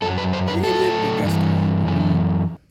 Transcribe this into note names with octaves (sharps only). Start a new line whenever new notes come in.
F#2 F#3 A4
B4
C5
B4
A2 F#3 A4
G2 E3
F#2 E3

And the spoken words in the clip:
lagi ngerjain tugas kan? Mm-mm.